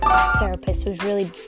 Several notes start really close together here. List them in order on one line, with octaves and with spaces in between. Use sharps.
A5 D6 F#5 F6